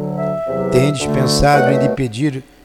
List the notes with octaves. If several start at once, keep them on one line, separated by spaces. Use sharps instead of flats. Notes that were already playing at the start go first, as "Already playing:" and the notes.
Already playing: D2 D3 F#3
E5
E2 C3 F#3
D2 D3 A3
C2 B2 F#3 A3 F#5
D5
E5